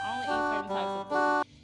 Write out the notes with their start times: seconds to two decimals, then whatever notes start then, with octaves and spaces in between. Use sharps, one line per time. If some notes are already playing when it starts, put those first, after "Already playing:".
Already playing: G5
0.27 D4 F#4
0.69 G3
1.11 D4 F#4